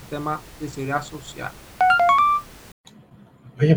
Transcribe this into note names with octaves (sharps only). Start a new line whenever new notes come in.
F#5
F6
F5
C#6
D6